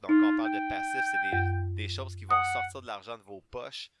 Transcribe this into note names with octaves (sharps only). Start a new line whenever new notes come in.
D#4 F4
G5
F#2
F#5 D#6